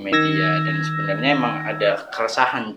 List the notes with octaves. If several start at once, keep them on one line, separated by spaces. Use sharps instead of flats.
D#3 E6 G#6 A#6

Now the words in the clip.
media dan sebenarnya emang ada keresahan